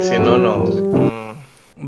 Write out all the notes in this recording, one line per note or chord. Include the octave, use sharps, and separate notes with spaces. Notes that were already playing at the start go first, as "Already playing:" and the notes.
Already playing: F#3
A2 F3 A3 C4 E4
A2 F3 G3 A#3
C3 F3 A3 D4